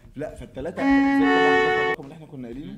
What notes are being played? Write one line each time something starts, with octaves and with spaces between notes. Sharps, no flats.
C#4
F#4 A4